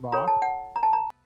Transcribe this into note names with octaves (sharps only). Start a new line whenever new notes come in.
F4 A4 C#5 A#5
A5
F#5
A#5
A5
A#5